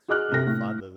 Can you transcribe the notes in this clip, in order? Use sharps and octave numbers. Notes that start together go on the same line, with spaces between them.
F#4 G#4 D#5 D6 F6 F#6
C3 A4 A#6
A2